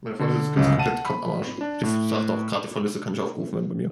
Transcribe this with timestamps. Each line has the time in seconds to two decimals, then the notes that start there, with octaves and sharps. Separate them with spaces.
0.19 D3
0.56 G1 C#2 C#3 F#3
0.79 F#5 A5 D#7
1.05 B5
1.61 D4
1.83 A2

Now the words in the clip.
Meine Freundin ist, ist komplett am Arsch. Die sagt auch, gerade die Vorliste kann nicht aufgerufen werden bei mir.